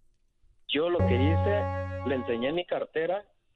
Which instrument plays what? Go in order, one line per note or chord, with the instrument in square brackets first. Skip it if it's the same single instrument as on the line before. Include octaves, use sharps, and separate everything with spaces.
[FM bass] F#2 [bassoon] C#4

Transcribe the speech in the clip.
Yo lo que hice, le enseñé mi cartera